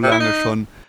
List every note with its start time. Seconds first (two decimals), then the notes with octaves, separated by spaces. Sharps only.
0.03 C3
0.11 E4
0.20 D#4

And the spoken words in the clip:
lange schon